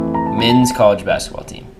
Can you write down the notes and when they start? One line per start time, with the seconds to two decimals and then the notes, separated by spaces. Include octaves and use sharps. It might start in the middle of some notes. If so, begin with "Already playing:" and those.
Already playing: F2 E3 A3
0.14 A#5
0.26 A5
0.38 A#5
0.50 A5
0.62 A5